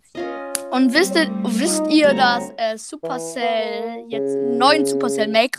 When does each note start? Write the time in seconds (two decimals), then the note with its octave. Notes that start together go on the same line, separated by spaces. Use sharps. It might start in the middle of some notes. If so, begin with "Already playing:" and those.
0.15 C#4 F4 D#5
0.95 G3 A3 C4
1.65 D#4 F4 D#5
2.04 D2 G3 A3 B3 C4 G4 C#5 A#5
3.03 E3
3.42 B3
3.59 A#3
4.12 C#3
4.66 C#3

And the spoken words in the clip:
viel. Und wisst ihr, wisst ihr dass äh, Supercell jetzt einen neuen Supercell Make